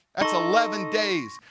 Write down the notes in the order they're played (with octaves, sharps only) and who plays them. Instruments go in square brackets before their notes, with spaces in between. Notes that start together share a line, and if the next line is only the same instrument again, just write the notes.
[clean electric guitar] D#4 A4 [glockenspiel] C6 C#6 A#6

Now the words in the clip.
That's 11 days.